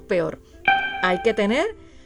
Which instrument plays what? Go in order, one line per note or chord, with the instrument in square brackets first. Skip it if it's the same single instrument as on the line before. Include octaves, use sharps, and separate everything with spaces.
[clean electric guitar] G5